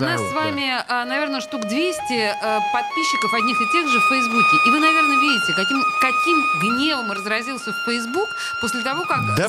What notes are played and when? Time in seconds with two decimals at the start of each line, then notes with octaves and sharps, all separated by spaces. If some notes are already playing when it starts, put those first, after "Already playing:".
0.11 C#5
1.04 D#5
1.51 D#5
1.99 G#5
2.46 G#5
2.93 C#6
3.40 D#6
3.87 D#6
4.34 D#6
4.81 D#6
5.28 F6
5.75 D#6
6.70 F6
7.16 D#6
7.63 F6
8.11 F6
9.04 D#6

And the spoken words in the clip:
нас рот, с да. вами, а, наверное, штук 200 э, подписчиков одних и тех же в Фейсбуке. И вы, наверное, видите, каким, каким гневом разразился в Фейсбук после того, как... Да